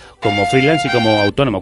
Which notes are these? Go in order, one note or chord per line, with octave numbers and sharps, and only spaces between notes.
F5
G5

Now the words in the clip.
como freelance y como autónomo.